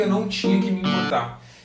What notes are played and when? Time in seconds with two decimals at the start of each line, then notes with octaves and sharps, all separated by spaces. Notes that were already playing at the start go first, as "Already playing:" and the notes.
0.02 A#2
0.44 F3 A#3
0.85 A#2 D3